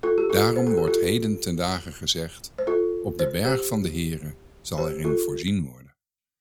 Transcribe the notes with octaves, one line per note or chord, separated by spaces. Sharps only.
F4 A4
G4
F4 A4
C5
A4
G4
F4 A4
C5
F4 A4
C5
G4 C5
G4 C5
F4 A4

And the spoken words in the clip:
Daarom wordt heden ten dagen gezegd, op de berg van de Heere zal erin voorzien worden.